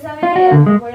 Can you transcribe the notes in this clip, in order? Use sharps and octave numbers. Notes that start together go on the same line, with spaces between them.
F4
F#4
D3
G#3